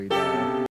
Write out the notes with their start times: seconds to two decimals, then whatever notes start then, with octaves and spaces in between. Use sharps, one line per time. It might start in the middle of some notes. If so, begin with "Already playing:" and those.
0.10 C#3 G4 A4
0.22 C3
0.33 B2
0.45 C3